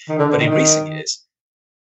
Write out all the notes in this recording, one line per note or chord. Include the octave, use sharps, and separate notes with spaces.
D#3
D3
D3
D#3
D#3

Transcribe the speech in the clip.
But in recent years,